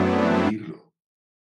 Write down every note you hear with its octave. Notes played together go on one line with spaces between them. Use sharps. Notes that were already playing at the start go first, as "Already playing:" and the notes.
Already playing: F#2 F#3 A3 B3 C4 D4 E4